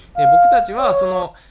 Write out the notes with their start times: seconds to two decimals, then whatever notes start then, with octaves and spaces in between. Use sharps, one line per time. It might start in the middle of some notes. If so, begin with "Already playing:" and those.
0.17 F5
0.79 C#5